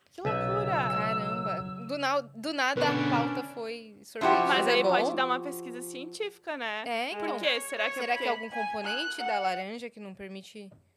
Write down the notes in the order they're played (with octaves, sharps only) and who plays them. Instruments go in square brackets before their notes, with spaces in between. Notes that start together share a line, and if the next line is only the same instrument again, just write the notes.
[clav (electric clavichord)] B1 B4 E5 [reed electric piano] C#3 [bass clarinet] F#3 [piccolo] E6
[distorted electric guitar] B2 D3 [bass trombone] C#4 [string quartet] D4 [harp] B4
[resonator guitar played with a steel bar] F3 E4 F#4 G4
[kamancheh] G#3
C#5
C#5
B5
G#5
F#6
F#5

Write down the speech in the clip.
Que loucura. Caramba. Do, na- do nada a pauta foi sorvete. Mas, Mas é aí bom? pode dar uma pesquisa científica, né? É, então. Por quê? Será que é Será porque... que é algum componente da laranja que não permite.